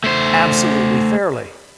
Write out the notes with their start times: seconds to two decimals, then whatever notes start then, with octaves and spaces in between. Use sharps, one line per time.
0.04 A3 C5